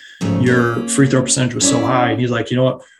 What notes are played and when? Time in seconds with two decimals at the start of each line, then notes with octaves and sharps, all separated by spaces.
0.21 G#2 C#3 F3 A3
0.46 A#3 C#4
1.61 C#4 E4 C#5 D5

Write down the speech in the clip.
your free throw percentage was so high? And he's like, you know what?